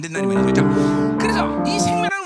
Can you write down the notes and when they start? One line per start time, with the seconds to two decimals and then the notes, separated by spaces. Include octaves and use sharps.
0.16 G3
0.36 C2
0.57 D3
0.76 D3
0.98 A3
1.18 D2
1.38 D4
1.57 F3
1.79 F3